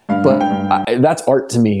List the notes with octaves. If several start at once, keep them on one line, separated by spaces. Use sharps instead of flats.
G2 F5
G2
G5
G2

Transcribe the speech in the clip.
but I, that's art to me.